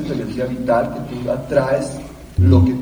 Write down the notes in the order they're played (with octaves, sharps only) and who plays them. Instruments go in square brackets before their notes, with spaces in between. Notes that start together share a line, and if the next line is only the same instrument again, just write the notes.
[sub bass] F#2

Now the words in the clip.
tu energía vital, que tú atraes lo que